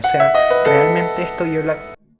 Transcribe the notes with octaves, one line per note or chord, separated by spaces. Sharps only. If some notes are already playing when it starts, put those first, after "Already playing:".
F#5
E5
D#5
B4
A4